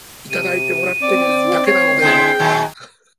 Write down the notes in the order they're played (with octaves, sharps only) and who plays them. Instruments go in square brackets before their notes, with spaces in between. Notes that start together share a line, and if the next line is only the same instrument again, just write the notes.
[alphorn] C3 [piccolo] D#7
[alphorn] C4 [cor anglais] D5
[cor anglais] C#5 [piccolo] C7
[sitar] D3 G#3 E4 [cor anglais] G5
[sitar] A#2 D#3 F#3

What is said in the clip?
いただいてもらってるだけなのでみたいな。